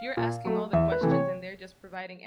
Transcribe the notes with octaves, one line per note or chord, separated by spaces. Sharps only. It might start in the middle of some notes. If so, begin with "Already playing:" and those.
Already playing: F5
A#2
F#3 A3
E2 E5
B4
C3 E3 A3
C#5